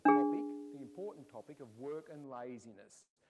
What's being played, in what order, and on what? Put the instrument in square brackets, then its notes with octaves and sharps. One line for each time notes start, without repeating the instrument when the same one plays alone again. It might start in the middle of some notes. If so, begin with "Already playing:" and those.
[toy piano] D4 G#4